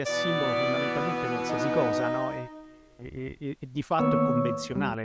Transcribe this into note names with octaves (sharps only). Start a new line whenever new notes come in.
B2 E3 B3 D5
D#4
D#3 A#3 B3 C#5 C#6 E6
D2 G3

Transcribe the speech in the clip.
a simbolo fondamentalmente qualsiasi cosa, no? E, e, e, e, di fatto è convenzionale